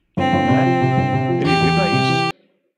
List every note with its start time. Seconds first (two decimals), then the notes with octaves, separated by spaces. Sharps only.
0.17 G1 C4
0.33 G1
0.49 C3
0.65 F3
0.81 C3
0.97 G1
1.13 C3
1.28 F3
1.44 E2 G4
1.61 E2
1.76 G3
1.92 C3
2.08 E3